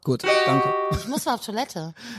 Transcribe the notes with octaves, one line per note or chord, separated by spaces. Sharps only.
F#4 G4 D#5